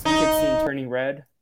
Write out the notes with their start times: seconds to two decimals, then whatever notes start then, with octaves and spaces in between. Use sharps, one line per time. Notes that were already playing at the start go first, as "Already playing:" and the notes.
0.05 D#4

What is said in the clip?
kids seen Turning Red?